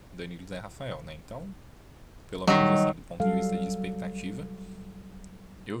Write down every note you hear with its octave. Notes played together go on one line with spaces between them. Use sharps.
D#3 F#3 G3 D#5
F#3 G3 A4 F5